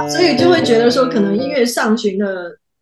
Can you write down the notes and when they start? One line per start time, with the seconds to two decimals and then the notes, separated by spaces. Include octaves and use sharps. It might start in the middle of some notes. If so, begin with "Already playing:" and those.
Already playing: D3
0.38 C3
0.57 C3
0.62 D3
0.89 E3
1.38 F3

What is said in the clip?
所以就会觉得说，可能一月上旬的